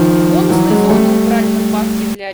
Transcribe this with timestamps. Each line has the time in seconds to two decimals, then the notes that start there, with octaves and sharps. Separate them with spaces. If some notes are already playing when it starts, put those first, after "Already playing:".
Already playing: D#3 F3
0.50 E3 F#3
0.70 F#3 G#3
0.89 G3 A3